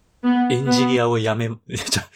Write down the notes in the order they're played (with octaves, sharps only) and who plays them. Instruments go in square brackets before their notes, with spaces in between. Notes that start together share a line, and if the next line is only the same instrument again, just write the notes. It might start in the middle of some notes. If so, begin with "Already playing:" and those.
[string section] B3
B3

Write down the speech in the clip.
エンジニアを辞め、 間違